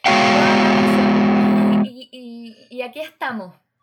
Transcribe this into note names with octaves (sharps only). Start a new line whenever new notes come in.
G#3 B3 F#4 C#5 F5 G5